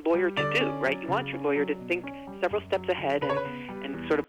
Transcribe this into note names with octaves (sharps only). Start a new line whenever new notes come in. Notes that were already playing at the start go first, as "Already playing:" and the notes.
G3
D3 D5
C#4
F#3
C#3
C#4
F#3
B2
C#4
G3
F#2
F#3
D3
C#3 B4
C#5
B4
B3
G3
E2